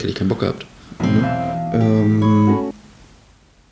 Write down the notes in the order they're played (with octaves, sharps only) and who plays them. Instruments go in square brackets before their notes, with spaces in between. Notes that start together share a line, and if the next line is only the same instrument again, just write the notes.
[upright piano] B1 [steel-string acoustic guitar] E2 C4
[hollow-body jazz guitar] E3 E5 [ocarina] F5
[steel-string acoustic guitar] G4
[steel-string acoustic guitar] C#5 [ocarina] B5
[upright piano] A3 C#4 F#4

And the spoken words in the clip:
Hätte ich keinen Bock gehabt. Ne? Ähm,